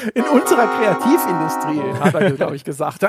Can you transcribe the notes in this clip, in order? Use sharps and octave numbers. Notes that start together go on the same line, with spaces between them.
C#4 F#4 G#4 B4 D#5
C4 F#4 G#4 A#4 C#6 D#6
C4 C#4 D#4 F#4
A2 G3